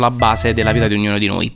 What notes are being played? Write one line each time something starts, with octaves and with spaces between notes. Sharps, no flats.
E2 E5
C#3 E5